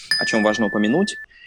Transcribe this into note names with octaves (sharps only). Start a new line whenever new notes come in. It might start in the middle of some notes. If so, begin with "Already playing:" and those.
A6